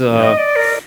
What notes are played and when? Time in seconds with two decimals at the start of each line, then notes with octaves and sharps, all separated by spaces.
0.21 D#5
0.38 D5
0.56 A#4